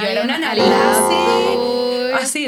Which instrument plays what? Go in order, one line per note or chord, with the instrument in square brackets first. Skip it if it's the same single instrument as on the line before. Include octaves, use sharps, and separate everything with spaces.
[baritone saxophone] F2 [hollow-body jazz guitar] G#3 A#3 F#4 [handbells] C5